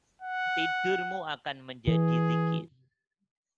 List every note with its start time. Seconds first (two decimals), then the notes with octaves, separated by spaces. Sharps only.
0.22 F#5
1.87 E3 G#4